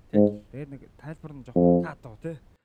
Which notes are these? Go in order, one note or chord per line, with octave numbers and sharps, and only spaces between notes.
G#2
F2